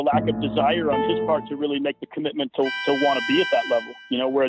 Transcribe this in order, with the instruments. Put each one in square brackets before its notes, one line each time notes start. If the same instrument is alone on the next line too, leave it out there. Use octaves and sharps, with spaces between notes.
[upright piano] A#1 A2 D#5
[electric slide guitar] A4
[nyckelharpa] G5 B5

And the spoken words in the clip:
lack of desire on his part to really make the commitment to to want to be at that level. You know, where